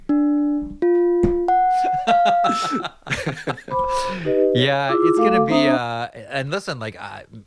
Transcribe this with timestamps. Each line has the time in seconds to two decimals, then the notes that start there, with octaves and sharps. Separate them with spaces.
0.09 D4
0.82 F4
1.48 F#5
2.08 F5
2.44 E6
3.71 C5 B5 D6
4.25 D#4 G4 B4 D#5
4.58 C#5
4.89 E4 F4 G#4 D6 E6
5.17 A3 F#4 A4 F5 D6
5.48 C4 D4 C5 E5 A#5 D#6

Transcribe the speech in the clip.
Yeah, it's gonna be. Uh, and listen, like uh,